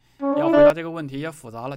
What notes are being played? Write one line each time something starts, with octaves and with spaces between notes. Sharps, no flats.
C#4
D4
E4
D4